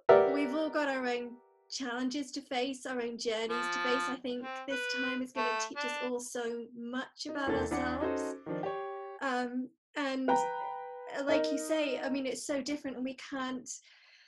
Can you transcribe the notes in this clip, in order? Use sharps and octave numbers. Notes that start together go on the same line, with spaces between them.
G4 A#4 B4 D5 E5 F#5
F3
C4
B4
A3
D4
D#4
F1 E2 A#3 D4 A4 A6
E2 D4 F#5 D6 C#7
C#4 D#4 F#4 A4 C5
D#3 F3 D4
G4 C#5
B4 G5 A#5
D#4 A#4 D#5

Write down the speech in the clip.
we've all got our own challenges to face, our own journeys to face. I think this time is going to teach us all so much about ourselves. Um, and uh, like you say, I mean, it's so different, and we can't.